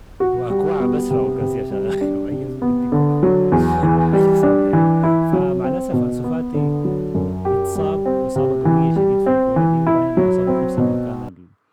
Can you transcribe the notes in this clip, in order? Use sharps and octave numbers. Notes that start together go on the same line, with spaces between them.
F#4
G3
B3
C3
C3
G3
D4
C3
B3
D3
F#3
E2
E3
G3
D4
E3
E4
F#3
C4
B2
B3
D3
F#3
F#2
G4
G3
C4
C3
E3
G3
C4
E3
E4
F#3
C4
B2